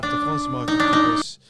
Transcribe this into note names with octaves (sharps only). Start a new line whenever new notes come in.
D4
D#4
D4
D#4